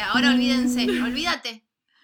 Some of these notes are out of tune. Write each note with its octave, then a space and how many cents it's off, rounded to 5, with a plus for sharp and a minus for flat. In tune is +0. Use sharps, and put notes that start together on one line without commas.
B3 -5